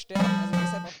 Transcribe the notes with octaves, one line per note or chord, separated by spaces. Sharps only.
F3 G3
F3